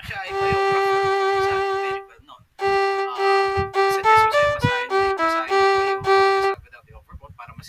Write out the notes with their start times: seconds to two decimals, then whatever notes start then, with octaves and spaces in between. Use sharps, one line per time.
0.31 G4
2.60 G4
3.17 G4
3.75 G4
4.04 A4
4.33 D5
4.62 B4
4.91 G4
5.18 E4
5.48 G4
6.05 G4